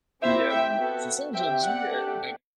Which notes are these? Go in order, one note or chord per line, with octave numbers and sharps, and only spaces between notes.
C4 E4 G4 C5 E5
E5 G5
B3 F#4 A4
C4 G4 E5 G5
D5 F#5
A3 D4 G4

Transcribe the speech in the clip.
Puis euh, c'est ça aujourd'hui. euh, ben,